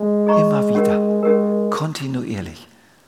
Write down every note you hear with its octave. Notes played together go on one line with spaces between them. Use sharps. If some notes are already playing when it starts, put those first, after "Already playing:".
Already playing: G#3
G#4 D#5 A#5 C#6
C#4 G4 A#4
G#3 C#4 G4 A#4
G#4